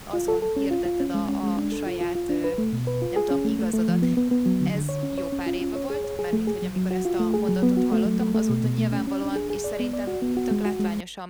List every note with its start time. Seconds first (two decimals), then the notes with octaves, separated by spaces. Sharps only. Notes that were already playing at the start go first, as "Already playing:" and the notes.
0.13 F4
0.28 A4
0.42 A4
0.56 C#4
0.71 F4
0.85 F4
1.00 C#4
1.14 G#3
1.28 C#4
1.43 G#3
1.57 D4
1.72 A4
1.87 F4
2.01 F4
2.15 F4
2.29 D4
2.44 B4
2.58 A3
2.73 B2
2.87 B4
3.02 F4
3.16 G#4
3.31 C#4
3.44 A3
3.59 A3
3.74 A3
3.88 F3
4.02 B3
4.17 B3
4.31 B3
4.46 F#3
4.60 D3
4.75 D3
4.89 C#5
5.03 C#4
5.18 C#5
5.32 C#4
5.46 F4
5.61 C#4
5.75 C#5
5.90 G#4
6.04 C#5
6.19 G#4
6.33 A3
6.47 G#4
6.62 F#3
6.76 F#3
6.91 F#4
7.05 F4
7.19 A3
7.34 G#4
7.49 F#3
7.63 B3
7.77 F#4
7.92 A3
8.06 F#3
8.21 A3
8.35 A3
8.50 B2
8.64 B2
8.78 A3
8.92 C#4
9.07 C#4
9.22 D4
9.36 G#4
9.50 G#4
9.64 D5
9.79 B3
9.93 D5
10.07 F#4
10.22 B3
10.37 F#4
10.51 G#3
10.65 F#4
10.80 G#3